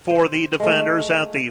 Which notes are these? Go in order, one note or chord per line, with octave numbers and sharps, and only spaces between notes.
C5
G#3 A3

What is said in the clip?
for the defenders at the